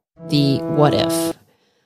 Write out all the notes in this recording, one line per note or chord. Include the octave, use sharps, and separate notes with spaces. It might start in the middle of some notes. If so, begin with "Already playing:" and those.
E3